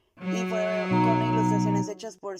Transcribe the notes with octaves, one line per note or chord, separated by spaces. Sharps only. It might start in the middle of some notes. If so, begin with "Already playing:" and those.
F#3
B1 D#4 A#5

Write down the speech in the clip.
y fue con ilustraciones hechas por